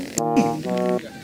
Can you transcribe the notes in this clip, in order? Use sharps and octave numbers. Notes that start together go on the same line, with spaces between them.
A#2 D#3
B2 F#3